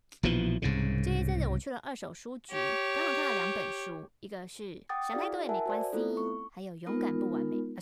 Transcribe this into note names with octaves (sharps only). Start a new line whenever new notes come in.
A#1 B2 E3 F3
C2 G#2 C#3
G4 C#5
F#5 G5 D6 D#6 A6
E4 F#4 G#4 D5 F5
A#4 E5 F#5 G#5 A5
F#4 C5 D5
A3 B3 C4 E4 F4 A4
C#6
G#3 B3 D#4 F4 A#4